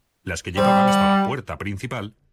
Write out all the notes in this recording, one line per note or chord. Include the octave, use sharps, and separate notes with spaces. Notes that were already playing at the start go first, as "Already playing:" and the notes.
G3 C4
F#5